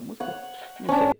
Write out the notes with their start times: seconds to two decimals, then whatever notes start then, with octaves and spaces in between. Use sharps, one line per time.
0.20 C#5 F#5
0.88 C#4 D4